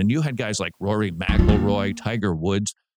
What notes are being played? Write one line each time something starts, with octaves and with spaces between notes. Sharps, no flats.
E4
F4
A#3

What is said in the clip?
And you had guys like Rory McIlroy, Tiger Woods.